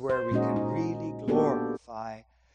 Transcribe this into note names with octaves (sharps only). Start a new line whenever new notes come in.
C5
A#2 G#3 C#4 D#4 F#4 D#5
D#4
A#3 B3 D4 F#4 G4 A4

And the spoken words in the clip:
where we can really glorify